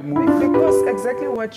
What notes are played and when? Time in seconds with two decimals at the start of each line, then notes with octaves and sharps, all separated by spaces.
0.16 E4
0.27 D4 F4
0.40 D4 F4
0.54 G4 B4
0.67 G4 B4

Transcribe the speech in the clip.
Be- move. Because exactly what